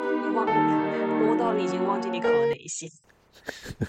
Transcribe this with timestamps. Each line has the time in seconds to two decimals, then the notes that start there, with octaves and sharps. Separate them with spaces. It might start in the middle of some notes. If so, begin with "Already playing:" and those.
Already playing: B3 D#4 G4 B4
0.47 D#3 G3 A#3 D#4 A4
1.36 F#3 A#3 C#4 F#4
2.24 A#4